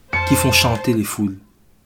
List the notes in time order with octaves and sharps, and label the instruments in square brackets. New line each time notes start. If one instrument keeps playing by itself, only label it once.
[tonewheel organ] F2 [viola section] C5 [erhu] A5 [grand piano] C#7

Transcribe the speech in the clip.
qui font chanter les foules.